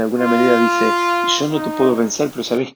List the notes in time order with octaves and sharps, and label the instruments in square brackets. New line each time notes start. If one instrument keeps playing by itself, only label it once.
[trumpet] F4
D#4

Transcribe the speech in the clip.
alguna medida dice, yo no te puedo vencer, pero ¿sabes